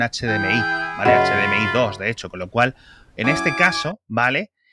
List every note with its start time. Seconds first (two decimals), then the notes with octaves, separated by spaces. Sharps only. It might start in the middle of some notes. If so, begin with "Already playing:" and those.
0.28 E3 E4 G#4 G5
1.05 F#2 C#3 F4 F#4 D#5 F#5 B5
3.24 F#3 C#4 E4 G#5 D6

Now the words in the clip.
HDMI, ¿vale? HDMI 2, de hecho, con lo cual en este caso, ¿vale?